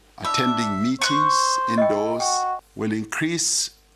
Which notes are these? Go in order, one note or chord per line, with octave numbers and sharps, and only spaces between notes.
D4 E5 B5
C5 C#6 F#6
E4 D#5 G5
F#4 G5